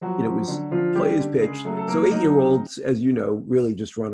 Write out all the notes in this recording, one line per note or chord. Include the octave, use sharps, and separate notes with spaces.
F3 F#3 F#4
F3
D3
D3 F3 F4
D3 G3 G4
D3
C#3 G#3 G#4
F#3 A3 A4
A4
F#3 A#3 A#4
F#3 D#4 D#5
C#3